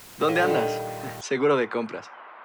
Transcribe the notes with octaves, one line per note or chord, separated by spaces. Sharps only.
A2
A#2
G3
D3
D#3